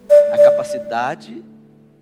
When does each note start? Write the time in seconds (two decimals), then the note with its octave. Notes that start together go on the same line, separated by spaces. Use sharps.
0.10 D5
0.37 D5